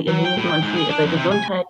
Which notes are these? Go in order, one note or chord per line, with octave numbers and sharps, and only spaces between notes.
F#3
G5
A2
G5
G#2
G#4
D4
F2
C3
G#5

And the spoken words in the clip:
ihr Leben und für ihre Gesundheit